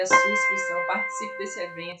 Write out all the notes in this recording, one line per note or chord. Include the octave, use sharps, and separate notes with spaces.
C5 C6